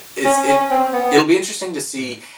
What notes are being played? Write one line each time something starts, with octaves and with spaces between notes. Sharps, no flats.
C#4
C#4
C4
B3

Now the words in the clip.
it's it it'll be interesting to see